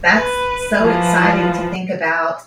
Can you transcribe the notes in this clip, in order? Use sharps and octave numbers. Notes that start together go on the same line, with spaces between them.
B4
E3 F3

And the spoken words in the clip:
That's so exciting to think about.